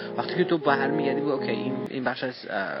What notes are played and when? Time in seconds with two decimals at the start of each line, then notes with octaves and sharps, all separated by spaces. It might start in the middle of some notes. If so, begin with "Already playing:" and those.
Already playing: A#2 F3 G#3
0.28 F#4
0.63 A#2 F3 A#3 G#4
1.35 B2 G#3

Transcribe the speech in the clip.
وقتی که تو برمیگردی اوکی این این بخش از